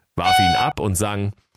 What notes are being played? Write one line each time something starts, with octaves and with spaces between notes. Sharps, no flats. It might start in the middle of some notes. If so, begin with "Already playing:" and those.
F#5